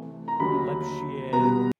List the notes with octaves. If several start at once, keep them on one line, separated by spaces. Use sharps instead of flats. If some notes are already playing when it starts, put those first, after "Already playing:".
Already playing: C3 E3 A3
A#5
D#2 D3 F#3 A#3 B5
B2 G3 B3 A#5